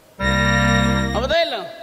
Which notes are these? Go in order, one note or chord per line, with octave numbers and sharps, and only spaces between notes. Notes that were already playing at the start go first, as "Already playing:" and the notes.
C2 G3 A#3 A#6